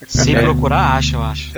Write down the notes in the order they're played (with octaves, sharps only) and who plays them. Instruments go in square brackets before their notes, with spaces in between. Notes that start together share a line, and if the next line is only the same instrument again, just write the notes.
[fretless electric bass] D2 B2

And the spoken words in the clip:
Se é. procurar, acha, eu acho.